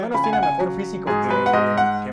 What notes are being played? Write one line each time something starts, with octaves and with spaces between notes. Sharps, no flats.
C#3 B5
G#5
F#5
G#5
F#3
G#2 G#4
B4
F#5
G#2 D#5
F#5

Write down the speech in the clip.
menos tiene mejor físico que, que